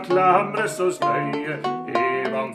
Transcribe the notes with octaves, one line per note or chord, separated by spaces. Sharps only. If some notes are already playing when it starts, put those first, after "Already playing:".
C#4
D#4
F4
A4
F#4
F4
A3